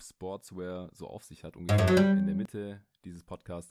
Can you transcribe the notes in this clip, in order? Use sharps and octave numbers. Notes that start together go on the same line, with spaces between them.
G#2
F#2
F#3
G3